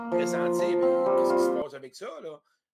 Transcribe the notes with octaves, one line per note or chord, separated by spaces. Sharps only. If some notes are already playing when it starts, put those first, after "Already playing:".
Already playing: A#3
F3
F4
F3
C4
G3
F4